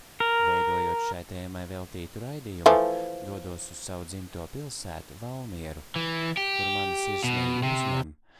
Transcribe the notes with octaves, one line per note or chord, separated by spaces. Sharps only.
A#4
E3 F3 A3
E3
G4
B2
C3